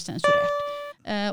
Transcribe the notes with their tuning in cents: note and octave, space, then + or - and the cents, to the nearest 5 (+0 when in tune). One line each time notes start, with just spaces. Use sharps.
D5 -25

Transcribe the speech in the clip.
sensurert. Uh,